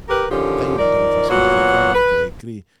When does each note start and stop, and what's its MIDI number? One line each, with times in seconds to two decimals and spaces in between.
0.08 0.25 67
0.08 0.25 70
0.08 0.25 71
0.30 0.78 50
0.30 0.78 51
0.30 0.78 53
0.30 0.78 61
0.30 0.78 67
0.78 1.28 51
0.78 1.28 53
0.78 1.28 70
0.78 1.28 74
1.28 1.91 46
1.28 1.91 54
1.28 1.91 59
1.28 1.91 66
1.28 1.91 73
1.28 1.91 78
1.94 2.22 71